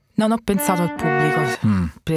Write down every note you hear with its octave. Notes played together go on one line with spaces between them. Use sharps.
D4
A#3 F#4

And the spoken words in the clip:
Non ho pensato al pubblico, mm.